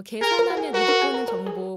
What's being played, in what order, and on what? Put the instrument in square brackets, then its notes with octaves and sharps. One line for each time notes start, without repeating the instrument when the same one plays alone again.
[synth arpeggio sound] G#4 [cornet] A#4
[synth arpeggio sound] A#4
F#4
G#4
[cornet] F#4 [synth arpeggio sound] A#4
[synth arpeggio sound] A#4
G#4
A#4
A#4
G#4